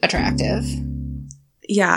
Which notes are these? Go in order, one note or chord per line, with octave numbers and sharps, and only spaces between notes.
C#2 B3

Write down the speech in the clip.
attractive. yeah,